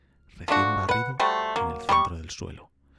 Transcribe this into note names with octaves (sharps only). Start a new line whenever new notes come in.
F3 A3 D4 F#4
B4 F#5
G3 A3 F#4 C5
F#3 A#3
G3 G4 C5 C#6